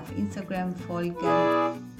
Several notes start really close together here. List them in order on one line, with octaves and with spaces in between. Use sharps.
B4 E4 G#4 D5